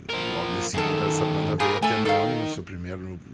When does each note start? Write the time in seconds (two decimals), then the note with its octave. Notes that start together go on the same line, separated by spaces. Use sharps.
0.10 F3 A#4
0.74 F#2 D#3 G#4 A4
1.60 A#2 G4 G#4 A#4 B4
1.82 A2 A4 G#5
2.05 D#3 A4 F5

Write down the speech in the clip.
Logo em seguida, essa banda veio a ter nome no seu primeiro